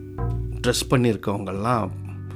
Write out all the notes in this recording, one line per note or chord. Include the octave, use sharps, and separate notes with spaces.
A#1